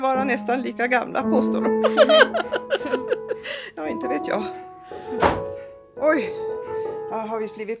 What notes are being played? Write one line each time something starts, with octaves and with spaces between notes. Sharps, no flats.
G#3
A3
E4
B4
A4
G#4
B4
B4
A4
E4
F#4
E4
F#4
G#4
A4
B4
C#5
B4
A4
G#4
A4
B4
A4
G#4